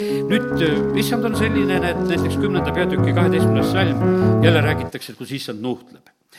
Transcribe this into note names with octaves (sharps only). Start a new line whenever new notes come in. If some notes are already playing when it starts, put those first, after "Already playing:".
Already playing: G#3
C#3
B3
C#2
G#3
C#3
B3
F#1
C#3
E2
F#3
F#1
C#3
E2
F#3
A1
F#3
A2
A1
A1
F#3
A2
A1
E2